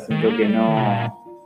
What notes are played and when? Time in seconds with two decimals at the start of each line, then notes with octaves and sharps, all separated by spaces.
0.11 D#3
0.29 A#3
0.42 A3
0.47 G3
0.68 D#3
0.77 C3
0.86 A#2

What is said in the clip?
siento que no,